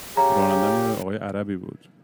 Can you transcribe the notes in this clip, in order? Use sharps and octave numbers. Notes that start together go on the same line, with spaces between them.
C#3 G4 A#5